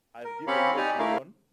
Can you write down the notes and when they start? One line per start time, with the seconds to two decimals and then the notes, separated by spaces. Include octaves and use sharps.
0.25 A#4
0.47 C4 C#4 G4 C#5 F5 B5
0.77 D#4 G4 D5 G#5 A#5
0.99 A3 E4 A#4 F5